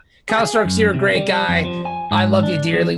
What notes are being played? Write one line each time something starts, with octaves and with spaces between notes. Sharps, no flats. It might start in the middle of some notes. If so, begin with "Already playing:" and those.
G#4
F#2
C3
G3
F2
F3
G#5
G#2
D4
F3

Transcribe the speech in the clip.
Kyle Starks, you're a great guy. I love you dearly.